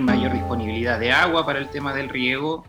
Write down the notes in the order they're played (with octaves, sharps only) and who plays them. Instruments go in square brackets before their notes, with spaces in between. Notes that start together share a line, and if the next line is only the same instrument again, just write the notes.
[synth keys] F2 G5 [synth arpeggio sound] G#3 C#4 [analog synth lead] A4